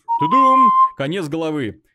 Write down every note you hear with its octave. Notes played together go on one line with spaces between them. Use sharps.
A#5
B5
C6